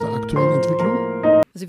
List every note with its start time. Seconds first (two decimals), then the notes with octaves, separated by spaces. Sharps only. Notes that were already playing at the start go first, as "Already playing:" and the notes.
Already playing: A2 A#4 A#5
0.36 F3 C5 C6
0.79 A#3 A#4 A#5
1.23 A2 D#4 D#5